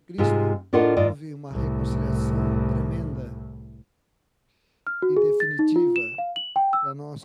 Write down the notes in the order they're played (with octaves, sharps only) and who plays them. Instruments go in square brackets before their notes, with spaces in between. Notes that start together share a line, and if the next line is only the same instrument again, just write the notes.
[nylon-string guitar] G#2 C3 F4 G#4
A2 D4 F4 A#4 D#5 F#5
G#2 F4 D5 D#5
[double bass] C2 A2
[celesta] F6
F#4
G#4
A6
D#4
F4
E7
F5
F#7
G5
E6